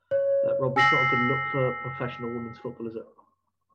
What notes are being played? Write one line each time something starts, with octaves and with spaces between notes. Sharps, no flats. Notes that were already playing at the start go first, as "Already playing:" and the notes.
C#5
G#5 E6 A#6 C7 F#7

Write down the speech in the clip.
Uh, Rob, it's not a good look for professional women's football, is it?